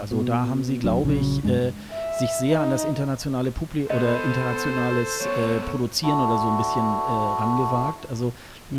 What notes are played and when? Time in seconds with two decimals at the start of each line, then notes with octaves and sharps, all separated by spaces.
0.11 B2
0.84 D#1 F#3 D4
1.03 A#1 C#3 F#3
1.43 F#2 G#3 D4
1.92 E5
2.48 D#4
3.90 B3 A4 C5 D#5
5.21 A3 B3 C#5
6.03 A3 D4 E4 F#4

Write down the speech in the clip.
Also da haben sie, glaube ich, äh, sich sehr an das internationale Publikum oder internationales äh, Produzieren oder so ein bisschen äh, rangewagt. Also mhm.